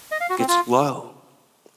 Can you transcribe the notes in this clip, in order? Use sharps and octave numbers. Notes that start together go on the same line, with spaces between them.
D#5
F5
F#4
C4
F4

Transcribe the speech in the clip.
gets low.